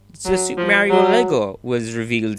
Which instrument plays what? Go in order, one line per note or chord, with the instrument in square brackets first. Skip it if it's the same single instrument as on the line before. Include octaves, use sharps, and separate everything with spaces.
[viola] F#3
F3
F#3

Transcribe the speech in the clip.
the Super Mario Lego was revealed.